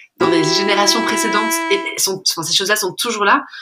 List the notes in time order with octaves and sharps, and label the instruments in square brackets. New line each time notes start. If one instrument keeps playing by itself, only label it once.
[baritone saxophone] E4 [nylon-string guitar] F#4 G4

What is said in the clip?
dans les générations précédentes, et, sont, ces choses-là sont toujours là.